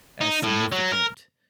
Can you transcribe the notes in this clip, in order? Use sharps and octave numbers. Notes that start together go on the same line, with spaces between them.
D#4
A2
F#3
A#4